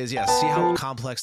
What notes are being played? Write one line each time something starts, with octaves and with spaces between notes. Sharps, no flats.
G5
B3 A5
F3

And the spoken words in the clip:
is, yeah, see how complex